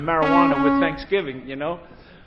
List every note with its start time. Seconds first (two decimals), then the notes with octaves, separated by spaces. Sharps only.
0.22 C#4
0.52 C#4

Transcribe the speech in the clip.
marijuana with thanksgiving, you know?